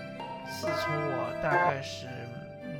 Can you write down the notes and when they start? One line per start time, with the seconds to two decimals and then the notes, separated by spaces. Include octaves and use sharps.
0.20 A#5
0.63 E4 D#5
1.51 F3 F4 C5 A5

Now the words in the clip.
自从我大概是。